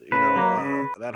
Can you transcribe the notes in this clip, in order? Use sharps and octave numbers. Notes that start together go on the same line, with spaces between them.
C#3 B4
F#3 A#3
C#3